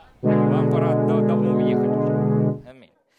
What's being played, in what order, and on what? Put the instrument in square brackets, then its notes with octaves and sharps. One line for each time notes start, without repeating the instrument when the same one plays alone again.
[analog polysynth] B2 D3 G#3